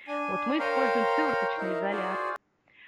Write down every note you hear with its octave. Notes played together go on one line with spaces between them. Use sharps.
D4 G#5
A#4 C5 C#5 F5 G5 A#5
D#4 E4 A#4
F4 F#4 G#4 C5 D5